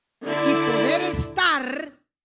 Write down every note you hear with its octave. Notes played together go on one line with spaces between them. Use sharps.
D3 E4 D5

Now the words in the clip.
y poder estar